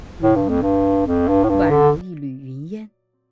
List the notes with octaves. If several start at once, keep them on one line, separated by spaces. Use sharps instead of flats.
A2
G2
F2
G2
F2
G2
A2
G2
D3